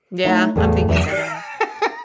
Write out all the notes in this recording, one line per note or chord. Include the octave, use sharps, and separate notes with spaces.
A3 D#4 E4 C#5 E5
E2 A2 A3 G#4 D5 F5
E2 F#3 G#4 E5
G4 D5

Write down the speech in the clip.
yeah, I'm thinking Sagan.